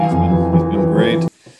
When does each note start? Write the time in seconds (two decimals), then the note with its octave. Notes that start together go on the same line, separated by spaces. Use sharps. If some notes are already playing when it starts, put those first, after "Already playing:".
Already playing: E3 F5 G#5
0.11 F2
0.31 E3
0.53 E3
0.75 E3
0.95 E3